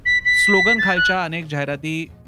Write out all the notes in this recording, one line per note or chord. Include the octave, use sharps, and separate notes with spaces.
B6
B6
A6
F#6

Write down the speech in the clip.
स्लोगन खालच्या अनेक जाहिराती